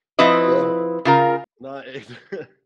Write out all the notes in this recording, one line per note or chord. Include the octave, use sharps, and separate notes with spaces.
F3 C4 E4 B4 D#5
C#3 F4 A#4